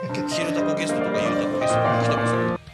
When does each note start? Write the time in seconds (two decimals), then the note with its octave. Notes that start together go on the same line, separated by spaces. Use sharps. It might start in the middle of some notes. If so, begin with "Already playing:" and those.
Already playing: C5
0.10 G2
0.25 C4
0.31 D#5
0.41 D3 D5
0.57 G3 C5 D#5
0.73 D3
0.89 A#3 C5 D#5
1.01 D5 F5
1.06 G3
1.13 C5 D#5
1.21 D3 D5
1.37 C4
1.53 C4
1.61 D#5 G5
1.70 A#2
1.85 A#2 D5 F5
2.01 A#2
2.09 D5
2.17 A#2
2.33 F3